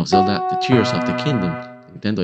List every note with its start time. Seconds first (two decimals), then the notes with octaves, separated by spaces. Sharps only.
0.12 F#4
0.72 B2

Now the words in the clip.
of Zelda The Tears of the Kingdom Nintendo